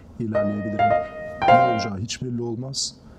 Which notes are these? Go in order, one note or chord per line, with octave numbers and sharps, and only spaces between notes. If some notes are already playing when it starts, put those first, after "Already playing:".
D#5
F5
D#5
G5
C5 F5